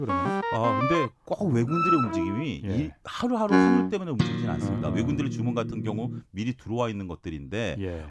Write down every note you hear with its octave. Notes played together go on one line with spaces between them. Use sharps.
C#4
G3
A#4
C4
D5
C5
A1
E6
E4
F#2
A#2 D#3 F3 F#3